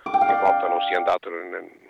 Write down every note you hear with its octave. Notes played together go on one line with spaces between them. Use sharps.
D6
G5
F5
D5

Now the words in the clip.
che Motta non sia andato nel,